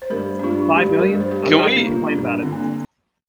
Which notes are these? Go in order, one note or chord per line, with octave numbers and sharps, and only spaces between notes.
C5
G2 A#4
D4
G2 F4
G2 G4
A#4
G2
C5
G4
G2 A#4
A#4
A#3
F4
G2 D4
D3 C4
A#3
C4